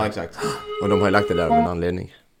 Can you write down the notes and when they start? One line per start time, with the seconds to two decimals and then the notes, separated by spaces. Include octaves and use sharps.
0.39 G#4
1.49 A#3 F5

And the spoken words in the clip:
Ja, exakt. Och de har ju lagt det där med en anledning,